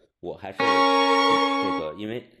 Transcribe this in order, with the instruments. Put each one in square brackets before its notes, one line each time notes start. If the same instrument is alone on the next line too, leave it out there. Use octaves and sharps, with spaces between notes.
[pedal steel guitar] C#4 [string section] A#4 C#6